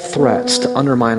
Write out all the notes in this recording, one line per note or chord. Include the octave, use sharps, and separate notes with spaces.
B3
B3